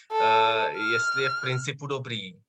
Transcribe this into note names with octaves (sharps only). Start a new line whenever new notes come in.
A4
F6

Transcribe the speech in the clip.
eh, jestli je v principu dobrý,